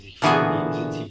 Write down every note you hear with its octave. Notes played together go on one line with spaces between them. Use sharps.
A#2 D3 E3 B3 F#4 G#4